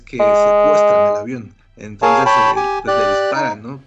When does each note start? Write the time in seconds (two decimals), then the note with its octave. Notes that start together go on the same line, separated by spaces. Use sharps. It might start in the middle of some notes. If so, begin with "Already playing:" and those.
0.20 G#3
2.02 G#4 A#4 C#5 F5 G#5 A5
2.26 C#5 G5 A5 B5
2.56 G4 G#5
2.88 G4 D5 F#6
3.35 D#4